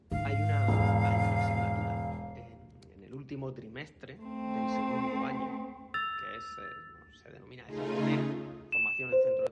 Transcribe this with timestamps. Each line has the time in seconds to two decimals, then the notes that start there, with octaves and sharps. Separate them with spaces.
0.11 G#2 F5
0.68 E1
4.21 A3 C4
5.94 E6 A6 F7
7.65 C#3 A3 D#4 F4 G#4
8.72 E7
9.12 C5